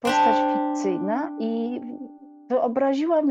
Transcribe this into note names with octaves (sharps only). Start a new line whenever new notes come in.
C4 D4 G4